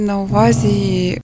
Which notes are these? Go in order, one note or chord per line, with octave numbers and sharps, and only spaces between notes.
F#1 B1